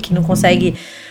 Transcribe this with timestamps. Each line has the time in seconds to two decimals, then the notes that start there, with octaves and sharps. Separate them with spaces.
0.11 E3
0.30 B1 B2 E3 G#3
0.49 G#3 B3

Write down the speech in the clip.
que não consegue